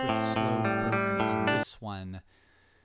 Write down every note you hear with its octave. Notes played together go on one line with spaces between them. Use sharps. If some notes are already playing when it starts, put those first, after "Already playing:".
Already playing: C4
A2
A2
G3
G3
A2
D4